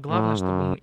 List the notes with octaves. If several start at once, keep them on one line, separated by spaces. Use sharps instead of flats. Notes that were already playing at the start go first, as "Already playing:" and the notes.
A2
F#2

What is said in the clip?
главное, чтобы мы